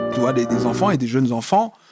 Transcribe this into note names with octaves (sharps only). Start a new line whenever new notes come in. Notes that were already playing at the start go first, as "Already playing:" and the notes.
Already playing: A#1 A#2 G3 D5
D5
B1 B2 G3